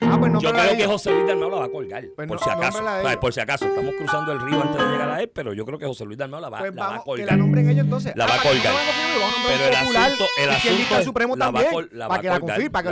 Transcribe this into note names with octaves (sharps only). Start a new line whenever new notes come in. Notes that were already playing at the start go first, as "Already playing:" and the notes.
E2 G2 B2 A#3
F5
G4 A#4
E5 C6
G4
G#5 D6 F#6
D#3 D4 F#7
C#2 B3 C5 D#6 G#6 F#7
D3 G3
B3 G5
B4
C4 F#4
B1 C3